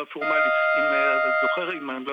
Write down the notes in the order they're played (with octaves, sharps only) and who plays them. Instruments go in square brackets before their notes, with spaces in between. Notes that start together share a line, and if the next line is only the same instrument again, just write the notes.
[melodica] D#5 F5